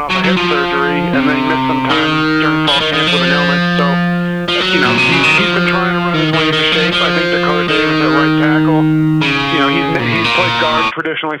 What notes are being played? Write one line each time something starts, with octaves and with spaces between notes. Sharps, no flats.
F#3
F#3
F3
C3
D#3
F3
D#3
D#3
F3
F3
F#3
A#2
C3
C#3
D#3
F3
D#3
D#3
D#3
F3
F3
D#3
C#3
A#2
A2
A#2
A2